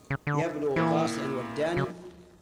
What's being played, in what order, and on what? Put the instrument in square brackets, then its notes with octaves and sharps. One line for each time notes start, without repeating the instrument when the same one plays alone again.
[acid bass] C#3
D3
[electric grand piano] A#2 A#3 E4 [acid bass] E3
[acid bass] C#3